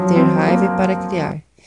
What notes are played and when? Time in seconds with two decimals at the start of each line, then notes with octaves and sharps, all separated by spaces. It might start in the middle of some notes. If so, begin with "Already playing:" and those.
Already playing: F3 F#3
0.16 C4
0.48 A#3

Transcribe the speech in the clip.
ter raiva e para criar.